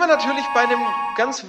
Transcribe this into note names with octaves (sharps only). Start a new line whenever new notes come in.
G#5 A#5 C#6